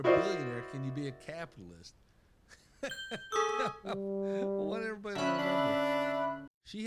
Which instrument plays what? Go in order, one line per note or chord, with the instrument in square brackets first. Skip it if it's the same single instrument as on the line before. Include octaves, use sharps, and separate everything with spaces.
[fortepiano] E4 F#4 A#4 C5 D5 D#5
[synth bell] G6 G7
[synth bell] G#4 D#6 E6 [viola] A4 G#5
[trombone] G3
[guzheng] D3 C#4 [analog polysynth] E5 B5 F#6
[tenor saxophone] D4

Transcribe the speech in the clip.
a billionaire can you be a capitalist. now, I want everybody to remember she